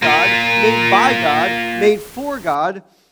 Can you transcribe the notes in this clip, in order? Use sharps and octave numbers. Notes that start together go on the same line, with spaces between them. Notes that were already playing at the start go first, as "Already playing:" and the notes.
A#3 F4